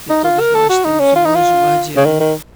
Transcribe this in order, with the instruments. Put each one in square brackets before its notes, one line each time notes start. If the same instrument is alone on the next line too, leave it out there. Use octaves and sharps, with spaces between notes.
[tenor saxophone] D#4
F4
A#4
A4
F#4
D#4
C#4
F4
D#4
F4
C#3
D#3
D#3